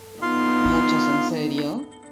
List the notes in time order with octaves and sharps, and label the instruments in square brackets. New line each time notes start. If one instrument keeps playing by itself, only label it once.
[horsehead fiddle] B3 D#4 [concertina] F4 F5 C6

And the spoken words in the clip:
muchos en serio,